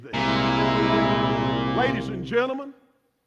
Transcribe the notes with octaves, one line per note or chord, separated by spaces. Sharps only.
C2 A#2 G#3 E4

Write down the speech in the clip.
thee. Ladies and gentlemen,